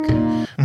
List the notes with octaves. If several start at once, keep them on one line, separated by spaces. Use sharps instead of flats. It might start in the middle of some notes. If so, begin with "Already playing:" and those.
Already playing: D#4
A#2